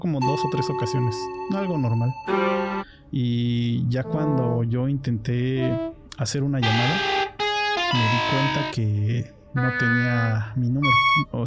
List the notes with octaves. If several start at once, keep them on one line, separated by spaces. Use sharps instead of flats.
F#4 A5
F3 G3 F#4
E3 A3
E4
G4 G#4
G#4
F4
D#4 B5
B3
C#6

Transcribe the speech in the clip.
como dos o tres ocasiones. Algo normal. Y ya cuando yo intenté hacer una llamada, me di cuenta que no tenía mi número. O